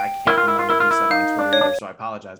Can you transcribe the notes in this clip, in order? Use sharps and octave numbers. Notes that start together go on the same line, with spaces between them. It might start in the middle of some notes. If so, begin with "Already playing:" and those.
Already playing: G5
E4 A#4
F4
E4
F4
E4 A#4
F4
E4
D#4 F5
D4
C#5
D4